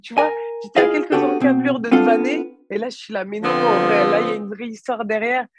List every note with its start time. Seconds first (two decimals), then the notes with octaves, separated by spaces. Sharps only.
0.18 A#4 G#5
0.76 E4 F4 G#4 D#5 F5
1.12 B3 D4 F#4 G4 A4
1.40 B2 C4
1.92 B3 C4 D4 F4 A4
3.43 D3 F3 B3 C4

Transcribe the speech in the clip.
Tu vois, j'étais à quelques encablures de Dvané, et là, je suis là, mais non, en vrai, là, il y a une vraie histoire derrière.